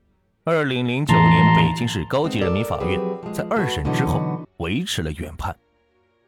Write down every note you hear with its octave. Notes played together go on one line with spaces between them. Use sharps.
A2 E3 F3 A5 A#5 C6
G#3 B3 C4 D#4
A4 A#4 D5
F3 F#3 C4 G4 G#4 B4
F3 G#3
A3 F#4 B4
B2 D3 E3 F#3 B3 D#4